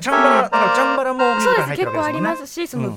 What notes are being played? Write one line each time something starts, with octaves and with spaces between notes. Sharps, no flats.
G4 A4 A#4 C#5 E5 G#5
A#3 A#4 C5 D5 A#5
C5 A#5 F6
C5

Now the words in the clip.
チャンバラ、だからチャンバラもミューそうジカです。ルに入ってるわけですもんね。結構あります。しその、うん。